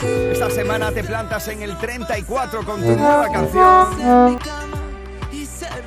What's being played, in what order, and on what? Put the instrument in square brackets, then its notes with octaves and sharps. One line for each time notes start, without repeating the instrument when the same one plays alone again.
[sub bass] G#2 [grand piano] C4 F#4 A4 [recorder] B4
[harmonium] A#2
D4
D#2
F#4
B3